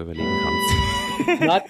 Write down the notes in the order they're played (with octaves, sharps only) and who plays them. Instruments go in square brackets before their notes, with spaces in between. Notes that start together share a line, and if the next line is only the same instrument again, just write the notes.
[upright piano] A2 G3 B3 [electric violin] B5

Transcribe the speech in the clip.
überleben kannst. Nein,